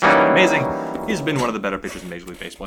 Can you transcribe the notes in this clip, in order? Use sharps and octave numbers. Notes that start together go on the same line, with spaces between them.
E3 F#3 G3 A#3 C#4 D#4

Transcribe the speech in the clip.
He's been amazing. He's been one of the better pitchers in Major League Baseball.